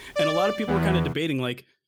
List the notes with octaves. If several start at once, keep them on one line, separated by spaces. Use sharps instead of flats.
D5
E2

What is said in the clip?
and a lot of people were kind of debating like,